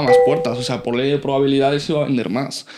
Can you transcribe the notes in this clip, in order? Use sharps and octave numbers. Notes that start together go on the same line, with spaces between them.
B4 G5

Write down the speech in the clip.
más puertas. O sea, por ley de probabilidades iba a vender más.